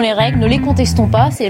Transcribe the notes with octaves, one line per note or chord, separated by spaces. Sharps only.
C#3
G#1
C#2
C4
F2
E2
A2
C3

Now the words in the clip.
les règles, ne les contestons pas, c'est